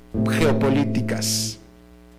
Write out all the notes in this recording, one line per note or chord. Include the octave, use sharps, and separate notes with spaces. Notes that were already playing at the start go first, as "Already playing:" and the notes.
A2 C3